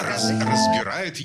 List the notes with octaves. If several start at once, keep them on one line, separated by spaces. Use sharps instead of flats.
F5
A2 G5
A3 C4 A5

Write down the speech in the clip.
раз- разбирает